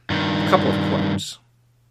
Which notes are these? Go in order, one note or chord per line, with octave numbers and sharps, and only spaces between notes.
G2 D#3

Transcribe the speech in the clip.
a couple of quotes